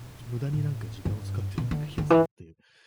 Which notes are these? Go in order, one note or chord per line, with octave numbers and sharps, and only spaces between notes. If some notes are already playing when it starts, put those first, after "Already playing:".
A2
G2
B2
D3
D3
E3